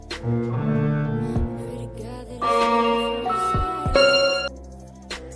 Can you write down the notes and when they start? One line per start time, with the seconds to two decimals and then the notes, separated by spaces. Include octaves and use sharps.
0.21 A#2
0.54 D3 A3
1.11 A#2
2.42 A#3 C#5 D6
2.84 F7
3.26 F#4 F#5 E6
3.96 C#5 F6